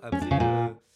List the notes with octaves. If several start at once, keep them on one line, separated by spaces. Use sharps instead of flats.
C#4
D4
C#3
A#2